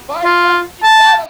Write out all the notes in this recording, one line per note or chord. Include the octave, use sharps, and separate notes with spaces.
F4
A5